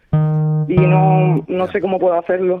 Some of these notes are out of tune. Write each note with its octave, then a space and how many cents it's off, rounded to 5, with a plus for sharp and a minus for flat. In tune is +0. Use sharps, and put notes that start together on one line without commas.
D#3 -20
D#3 +10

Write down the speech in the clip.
y no no sé cómo puedo hacerlo.